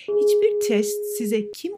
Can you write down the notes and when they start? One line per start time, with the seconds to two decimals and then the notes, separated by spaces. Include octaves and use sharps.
0.08 G#4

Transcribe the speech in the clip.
Hiçbir test size kim